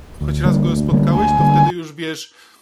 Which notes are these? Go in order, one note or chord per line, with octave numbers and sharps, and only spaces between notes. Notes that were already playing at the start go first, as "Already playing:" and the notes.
D2
D3 G3 A#3
D2
D3 G3 A#3
D2 G#5
D3 G3 A#3